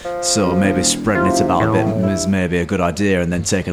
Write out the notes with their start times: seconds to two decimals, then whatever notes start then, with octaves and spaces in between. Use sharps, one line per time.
0.05 F3
0.45 F#2
0.63 E1
1.15 F#1 C3 F4
1.60 A2 C#3 E3
2.03 G2 E4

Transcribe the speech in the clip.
So maybe spreading it about a bit is maybe a good idea, and then taking